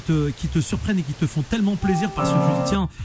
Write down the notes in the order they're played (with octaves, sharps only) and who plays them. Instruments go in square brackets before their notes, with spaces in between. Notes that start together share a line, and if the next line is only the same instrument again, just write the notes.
[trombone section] G4
[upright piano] C#3 E6 [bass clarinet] F3 [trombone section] A#3 C4 [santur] D5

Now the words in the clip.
te qui te surprennent et qui te font tellement plaisir parce que tu dis tiens,